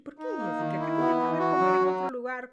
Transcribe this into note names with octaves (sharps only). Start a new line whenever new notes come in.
D#4
A#3
D#3
E4
B3
E3
F#4
F#3
F#3